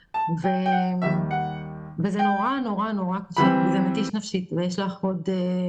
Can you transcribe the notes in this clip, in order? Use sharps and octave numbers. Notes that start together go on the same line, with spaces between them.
A5
G5
G5
F#5
D#2 D#3 G3 E5
F#5
G5
E3 G3 C4 B5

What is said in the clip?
ו... וזה נורא נורא נורא קשה, וזה מתיש נפשית, ויש לך עוד uh,